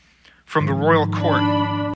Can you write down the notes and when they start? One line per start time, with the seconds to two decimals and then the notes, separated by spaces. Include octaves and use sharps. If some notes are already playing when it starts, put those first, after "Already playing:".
0.59 G#2 D#3 F3
1.20 D4 B5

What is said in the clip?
from the royal court